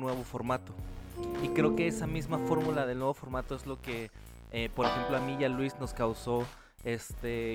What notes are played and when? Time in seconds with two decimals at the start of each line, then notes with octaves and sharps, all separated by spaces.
0.22 F#2
1.16 C#2 A#2 F4
1.55 A3
1.99 C3
2.31 F2 B2 C4 F4 A#4
4.83 E3 G3 B3 E4 D5